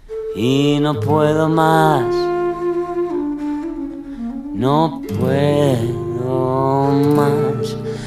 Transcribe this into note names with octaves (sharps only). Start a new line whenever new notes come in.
A4
A4
A4
G4
F4
D4
D4
E4
C#4
C#4
C#4
A#3
C#4
D4
C#4
A#3
C#4
A4
A#4
A4
E4
F4
A4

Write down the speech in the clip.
y no puedo más. No puedo más.